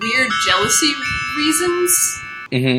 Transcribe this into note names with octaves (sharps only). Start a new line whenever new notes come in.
D6 G6 C7 F7 F#7
E6 F#6 G#6 C#7 G7
C#7 F7 F#7
A6 C#7 D7 E7